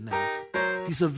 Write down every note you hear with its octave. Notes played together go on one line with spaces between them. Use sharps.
D#4 G4 A#4
F#3 A#4 C5 C#5